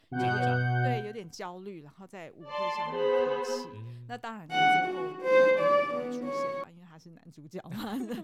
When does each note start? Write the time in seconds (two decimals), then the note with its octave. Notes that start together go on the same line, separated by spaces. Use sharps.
0.11 B2 F#5 G6
2.46 D5 A5 C6
2.88 B3 G#4 C5 B5
4.51 F#5
4.85 F#4
5.22 C5
5.60 D5
5.94 B3
6.25 C#5